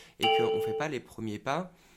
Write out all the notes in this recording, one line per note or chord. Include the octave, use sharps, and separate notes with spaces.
A4 G5 F7 F#7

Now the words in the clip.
et qu'on ne fait pas les premiers pas,